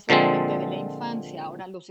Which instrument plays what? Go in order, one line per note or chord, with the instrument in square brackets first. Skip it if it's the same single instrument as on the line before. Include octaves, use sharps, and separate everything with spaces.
[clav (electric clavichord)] A#2 D3 F3 G#3 C4